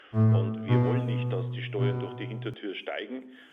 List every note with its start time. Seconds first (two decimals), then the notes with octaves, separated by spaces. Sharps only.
0.14 A2
0.69 B2
1.79 B2